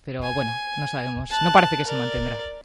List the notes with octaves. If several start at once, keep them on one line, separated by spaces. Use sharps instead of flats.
G#5
A5 F#6
A#4 D5